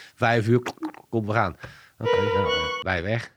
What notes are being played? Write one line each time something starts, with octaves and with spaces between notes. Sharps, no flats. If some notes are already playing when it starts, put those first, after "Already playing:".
A#4 B4
C#6 F#6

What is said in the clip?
Vijf uur, kom, we gaan. Oké, nou, eh, wij weg.